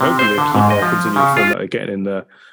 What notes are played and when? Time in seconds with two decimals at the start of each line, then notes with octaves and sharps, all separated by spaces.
0.01 C3
0.19 C5
0.38 D3
0.55 G#2
0.70 D#5
0.82 F3
1.16 C#3
1.37 F4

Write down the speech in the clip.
Hopefully, they keep, uh, continue the form that they're getting in the